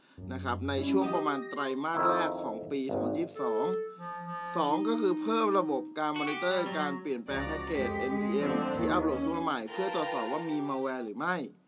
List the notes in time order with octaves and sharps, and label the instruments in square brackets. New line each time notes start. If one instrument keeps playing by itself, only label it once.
[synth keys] F#2
G3 C#4 E4
[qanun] G4 D#5 [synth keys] D#6
[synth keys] A#6
C6
[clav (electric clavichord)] F2 D#3 E4
G#1
[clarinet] A4
F3
F3
D#4
[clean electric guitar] F#4
G4
G3
F#3
[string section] C#2 F3 F#4 D5 A#5
F2 G#3 G4 B6
G#3
D3 F3 G#3 C4 D4
D#2 D#3 F3
C#4
[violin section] F4 A#4 B4 G5 A5 A#5
G4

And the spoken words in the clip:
นะครับในช่วงประมาณไตรมาสแรกของปี 2022 2 ก็คือเพิ่มระบบการมอนิเตอร์การเปลี่ยนแปลงแพ็กเกจ npm ที่อัปโหลดขึ้นมาใหม่ เพื่อตรวจสอบว่ามีมาแวร์หรือไม่